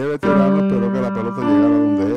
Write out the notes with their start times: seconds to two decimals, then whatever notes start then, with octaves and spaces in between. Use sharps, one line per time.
0.23 G3
1.42 D4